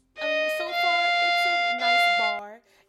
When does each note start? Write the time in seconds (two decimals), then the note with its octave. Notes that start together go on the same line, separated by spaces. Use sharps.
0.18 D#5
0.70 F5
1.80 F5